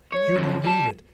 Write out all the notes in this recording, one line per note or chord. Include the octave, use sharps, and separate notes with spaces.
C#5
F#2 F3
G3 A5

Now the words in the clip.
You'd read it.